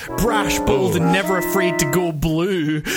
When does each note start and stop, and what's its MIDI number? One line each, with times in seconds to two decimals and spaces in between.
0.08 0.22 42
0.08 0.22 47
0.08 0.22 64
0.27 0.82 44
0.27 0.82 49
0.27 0.82 55
0.27 0.82 62
0.98 1.14 55
0.98 1.14 58
0.98 1.14 60
0.98 1.14 61
1.23 2.09 63
1.23 2.09 65
1.23 2.09 76